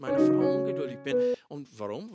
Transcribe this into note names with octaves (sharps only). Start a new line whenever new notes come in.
C#4
C#3 F#3 D#4
C#4
B3